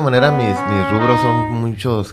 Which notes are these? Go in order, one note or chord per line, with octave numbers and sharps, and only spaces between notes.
B3
C#4
D#4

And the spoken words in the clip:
manera mis, mis rubros son muchos